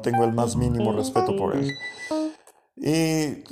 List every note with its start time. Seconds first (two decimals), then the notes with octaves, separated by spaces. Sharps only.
0.13 G5
0.39 A#3
0.55 D2
0.80 G#3
0.98 C4
1.16 F#4
1.29 G3
1.54 C#3
1.69 B6
2.11 D#4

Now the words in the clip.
tengo el más mínimo respeto por él. Y